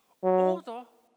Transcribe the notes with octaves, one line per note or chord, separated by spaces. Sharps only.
F#3